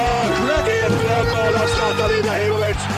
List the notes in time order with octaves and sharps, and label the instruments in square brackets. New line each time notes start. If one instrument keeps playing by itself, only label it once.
[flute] F#4 [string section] E5
[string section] A1 [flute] A#4
[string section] A5 D#6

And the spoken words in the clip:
mål! Ett drömmål av Zlatan Ibrahimovic!